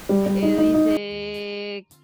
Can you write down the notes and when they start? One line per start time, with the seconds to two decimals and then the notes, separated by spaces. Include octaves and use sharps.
0.09 G3
0.26 G3
0.43 D#4
0.58 D#4
0.74 D#4